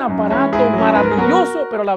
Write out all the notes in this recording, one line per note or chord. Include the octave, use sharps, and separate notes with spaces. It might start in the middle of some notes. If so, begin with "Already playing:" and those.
Already playing: D#4 F#4
F#2
E3 G#3 C#4
G#2 E4 G#4
F#3 C#4
G#2 B4
A#4
G#4
F#3 B3 F#4 A#4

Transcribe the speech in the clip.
aparato maravilloso, pero a la